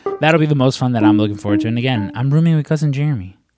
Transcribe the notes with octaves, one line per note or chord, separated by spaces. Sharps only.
G4
D#4
D#4
D4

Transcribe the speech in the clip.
that'll be the most fun that I'm looking forward to. And again, I'm rooming with cousin Jeremy.